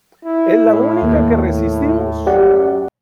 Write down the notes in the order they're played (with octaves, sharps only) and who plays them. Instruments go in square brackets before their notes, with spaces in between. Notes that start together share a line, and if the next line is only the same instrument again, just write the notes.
[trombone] E4
A2
[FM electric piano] D#2 A#3
[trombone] A2
[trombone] F#2 [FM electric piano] G4 D5 F#5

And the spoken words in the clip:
es la única que resistimos